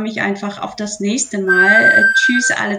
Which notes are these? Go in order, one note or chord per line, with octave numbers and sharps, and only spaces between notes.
G6